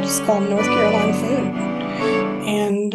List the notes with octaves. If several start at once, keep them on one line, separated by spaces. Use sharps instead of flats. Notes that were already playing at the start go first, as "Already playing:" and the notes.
Already playing: D3 G3 C#4
G2 D3 F#3 B3 D4 B4 D5
C#3 E3 G3 B3 D4
A4 C#5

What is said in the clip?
just called North Carolina Food. And